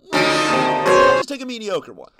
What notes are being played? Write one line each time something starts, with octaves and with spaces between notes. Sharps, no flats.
D2 D3 F3 C#4 D#4
D#2 C3
F#2 B2 G#4 C5 C#5